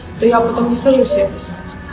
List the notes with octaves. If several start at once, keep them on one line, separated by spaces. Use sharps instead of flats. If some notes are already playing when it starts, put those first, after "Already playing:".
A#4
C5
D5